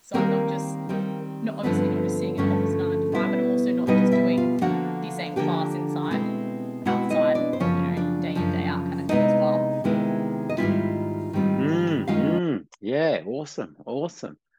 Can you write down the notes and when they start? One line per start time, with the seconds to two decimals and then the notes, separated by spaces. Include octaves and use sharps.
0.14 D#3 G3 A#3 C4 A#4
0.89 D#3 G3 C4
1.63 G2 D3 F3 A3 B3 C4 B4
2.37 G2 D3 F3 A3 C#4 C#5
3.12 B2 G3 B3 E4
3.87 B2 G3 B3 D#4 E4 D#5
4.12 E4 E5
4.37 F4 F5
4.61 D3 F3 A#3 D4 F#4 F#5
5.36 D3 F3 A#3 D4 G4 G5
6.11 B2 G#3 C4 E4
6.85 B2 G#3 C4 E4 F#4 F#5
7.10 D#4 D#5
7.35 D4 D5
7.53 C5
7.60 F#2 C#3 F3 C#4 C#5
7.97 D4 D5
8.35 F#2 C#3 F3
9.09 C3 D#3 G#3 B3 D#4 E4 D#5
9.84 C3 D#3 G#3 B3 E4
10.49 D#5
10.58 G#2 D#3 G3 C4 E4 F4 E5
11.33 G#2 D#3 G3 C4 F4
12.08 F#2 D#3 G#3 C#4 F4 F5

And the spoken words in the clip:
So I'm not just not obviously not just sitting in an office nine to five, but I'm also not just doing the same class inside outside, you know, day in, day out kind of thing as well. Mm, mm, yeah, awesome, awesome.